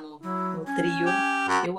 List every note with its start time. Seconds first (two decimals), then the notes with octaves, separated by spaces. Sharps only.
0.23 F#3 E4
0.67 C#4 G#5
1.06 G4
1.48 F#2 F#5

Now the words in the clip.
no, no trio. Eu